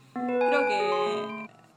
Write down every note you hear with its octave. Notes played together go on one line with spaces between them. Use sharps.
B3
B4
G#5
D7
G#5
G#4
C6
A3
D7